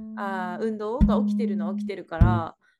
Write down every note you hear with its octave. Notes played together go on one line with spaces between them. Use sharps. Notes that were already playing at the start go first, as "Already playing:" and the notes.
Already playing: A3
G#3
A2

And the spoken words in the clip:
あー運動が起きてるのは起きてるから、